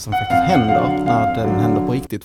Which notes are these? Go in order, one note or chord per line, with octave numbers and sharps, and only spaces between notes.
F#5
F2 F5
F#5
D3 F#3 F5
F2 F5
D3 F#3